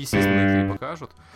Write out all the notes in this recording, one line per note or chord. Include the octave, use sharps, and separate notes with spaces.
G2